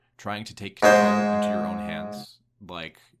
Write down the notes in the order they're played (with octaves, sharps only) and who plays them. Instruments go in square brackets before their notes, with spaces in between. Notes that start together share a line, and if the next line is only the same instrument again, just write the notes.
[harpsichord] G#2 G#3 C5